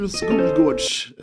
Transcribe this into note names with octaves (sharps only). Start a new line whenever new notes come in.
D#5
A4
C#4
C5